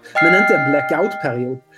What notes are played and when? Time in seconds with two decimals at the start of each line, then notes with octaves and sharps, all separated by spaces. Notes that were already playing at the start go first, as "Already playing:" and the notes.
0.15 D#5 G5 F6 C7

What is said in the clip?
men inte en blackout-period.